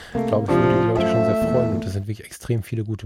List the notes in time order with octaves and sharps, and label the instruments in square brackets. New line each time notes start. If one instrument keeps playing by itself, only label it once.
[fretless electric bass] C3 A#3 [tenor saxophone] A3
[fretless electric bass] F1 C#2 D4 [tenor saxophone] C3 [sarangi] F3
[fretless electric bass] F#2 F3 [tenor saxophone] A3 [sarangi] E5
[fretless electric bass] E2 A#2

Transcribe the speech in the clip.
glaube ich, würde die Leute schon sehr freuen und das sind wirklich extrem viele gute